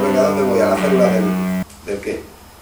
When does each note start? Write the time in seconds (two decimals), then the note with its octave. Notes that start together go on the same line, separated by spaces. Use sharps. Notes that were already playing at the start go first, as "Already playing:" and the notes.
Already playing: G2
0.77 F#2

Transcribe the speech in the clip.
Venga, ¿a dónde voy? A la célula del, ¿del qué?